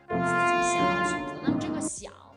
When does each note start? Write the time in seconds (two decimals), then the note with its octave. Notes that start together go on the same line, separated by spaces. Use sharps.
0.10 E2 C3 F3 A3 F4
0.79 D#2 D3 F#3
1.47 A#1 G#2 D#3